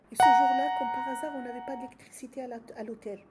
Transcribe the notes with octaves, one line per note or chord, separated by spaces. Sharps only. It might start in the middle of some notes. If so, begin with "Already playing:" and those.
F#5 A#5